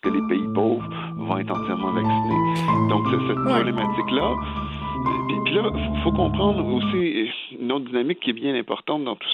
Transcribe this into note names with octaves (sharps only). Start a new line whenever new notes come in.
A3 D6
A2
E3 D6
A2
A3 D6
B5
A2
A5
E3 B5
A2 C6
C3 D6
E6
G#3 D6
A5
G#3 B5
C6
D2 B5
D6
G#3 D6
B5
C3
C6
G#3
D2
G#2
G#3
G#3 D6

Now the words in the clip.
que les pays pauvres vont être entièrement vaccinés. Donc, cette problématique-là, puis là, faut, faut comprendre aussi une autre dynamique qui est bien importante dans tout